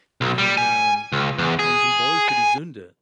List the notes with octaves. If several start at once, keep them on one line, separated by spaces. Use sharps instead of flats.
B1
G3
G#5
C#2
E2
G#4
G#5